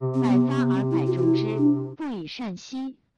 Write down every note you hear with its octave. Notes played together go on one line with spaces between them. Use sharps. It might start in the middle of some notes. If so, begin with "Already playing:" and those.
Already playing: C3
C4
B3
B3
C4
E4
F#4
F#4
E4
D4